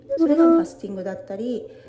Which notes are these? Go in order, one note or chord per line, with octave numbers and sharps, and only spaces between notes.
C#5
E4
D4
E4